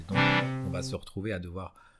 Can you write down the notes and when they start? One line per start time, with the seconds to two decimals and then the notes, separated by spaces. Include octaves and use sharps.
0.13 C3 E3 G3 D4